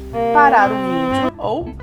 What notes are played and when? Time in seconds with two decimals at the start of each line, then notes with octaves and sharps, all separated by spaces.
0.14 A#3
0.60 C4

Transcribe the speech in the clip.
parar o vídeo ou